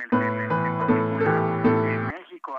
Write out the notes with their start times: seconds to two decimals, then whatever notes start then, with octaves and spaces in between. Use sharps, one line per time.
0.12 A2 B4
0.50 E3 B4
0.81 B4
0.88 A2 A4
1.20 A4
1.26 E3 G4
1.64 A2 A4